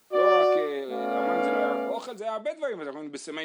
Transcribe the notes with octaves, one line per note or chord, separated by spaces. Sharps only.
F#4 D5
A3 B3 C#4 B4 D5 F5